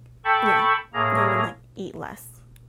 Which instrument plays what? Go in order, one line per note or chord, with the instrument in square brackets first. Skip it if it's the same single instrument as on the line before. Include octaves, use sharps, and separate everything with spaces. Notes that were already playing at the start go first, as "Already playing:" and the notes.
[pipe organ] A4 G5 A5 B5 C#6
A2 A#3 G#4 A#5